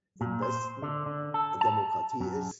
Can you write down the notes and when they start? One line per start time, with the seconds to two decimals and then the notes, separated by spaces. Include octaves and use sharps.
0.21 A#2
0.42 C5
0.82 D3
1.06 D3
1.34 A4
1.61 A5
2.20 F#2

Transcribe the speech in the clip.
im Westen Demokratie ist.